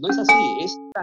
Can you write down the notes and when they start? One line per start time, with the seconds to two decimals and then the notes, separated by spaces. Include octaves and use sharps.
0.09 C#4
0.28 A4 G#5